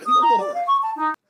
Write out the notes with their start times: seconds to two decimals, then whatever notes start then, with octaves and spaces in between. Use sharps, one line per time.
0.06 D#6
0.21 A#5
0.39 D5
0.54 F5
0.67 C#6
0.82 A5
0.96 D#4